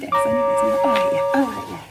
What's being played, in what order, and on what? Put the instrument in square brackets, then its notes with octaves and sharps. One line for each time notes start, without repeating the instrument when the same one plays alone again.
[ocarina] C#5 [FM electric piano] A#5 D6